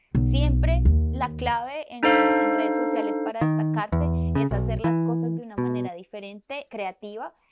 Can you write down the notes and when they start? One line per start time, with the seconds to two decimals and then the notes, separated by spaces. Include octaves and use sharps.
0.15 B1
0.85 D#2
2.03 D4 D#4 A4 C5 F5
3.41 D#3
3.92 E2
4.35 C#3
4.51 B1
4.84 E3
5.58 B2